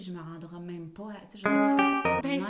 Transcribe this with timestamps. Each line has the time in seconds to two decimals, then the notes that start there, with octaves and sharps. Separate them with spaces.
1.46 G#3 C#4
1.79 G4
2.05 F2 A#4 D#5